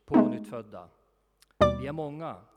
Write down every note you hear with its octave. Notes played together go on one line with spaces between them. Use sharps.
G#3 A3 B3 D#4
D#2 B2 G3 D5 D6